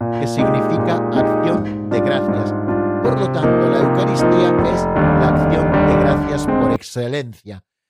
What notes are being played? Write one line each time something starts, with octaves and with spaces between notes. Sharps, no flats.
A#2
G#3 D#4 G4
A#2
G#3 D#4 G4
G#2
G3 D4 F4
G#2
G3 D4 F4
C3
F3 A#3 D#4
C3
F3 A#3 D#4
F1
D#2 D3 G3
F1
D#2 D3 G3
D3
G#3 C4